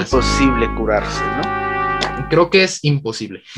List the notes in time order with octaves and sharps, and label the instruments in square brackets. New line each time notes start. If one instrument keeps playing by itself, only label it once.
[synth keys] G#1 [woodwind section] C#4
[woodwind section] A3 A#3
C#4 F#4 G4